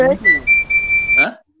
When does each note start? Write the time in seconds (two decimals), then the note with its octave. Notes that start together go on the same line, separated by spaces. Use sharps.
0.25 B6
0.47 D7
0.70 D7